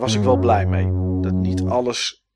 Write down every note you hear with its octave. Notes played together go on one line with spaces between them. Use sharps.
A2
G#2
G2
F#2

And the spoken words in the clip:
was ik wel blij mee. Dat niet alles,